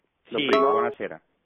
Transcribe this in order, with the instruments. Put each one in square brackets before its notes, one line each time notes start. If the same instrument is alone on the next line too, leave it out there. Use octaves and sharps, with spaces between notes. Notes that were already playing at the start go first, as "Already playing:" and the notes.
[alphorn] G#4 [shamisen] E5 [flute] C#6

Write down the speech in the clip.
Sì, buonasera.